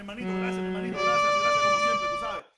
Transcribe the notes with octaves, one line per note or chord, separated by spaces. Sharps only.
F#3
D5